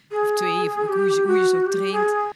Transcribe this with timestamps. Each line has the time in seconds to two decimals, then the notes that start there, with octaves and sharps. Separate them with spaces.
0.11 G#4
0.88 G4
1.27 F#4
1.66 G4
1.92 G#4